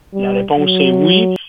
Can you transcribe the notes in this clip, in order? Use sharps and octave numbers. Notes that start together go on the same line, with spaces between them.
G3
F#3